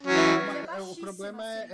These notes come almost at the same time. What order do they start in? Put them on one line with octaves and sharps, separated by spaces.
C#4 F#3 E3